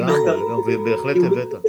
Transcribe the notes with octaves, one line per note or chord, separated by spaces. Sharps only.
F#4 A4 A#5 B5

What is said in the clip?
מחקרי, ובהחלט הבאת.